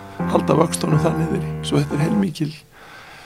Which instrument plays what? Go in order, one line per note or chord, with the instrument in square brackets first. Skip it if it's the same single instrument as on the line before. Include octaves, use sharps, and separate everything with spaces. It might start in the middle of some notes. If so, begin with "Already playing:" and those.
Already playing: [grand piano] G2
F2 F3
D#2 D#3
F3
E3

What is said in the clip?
halda vöxtónum það niður í svo þetta er heilmikil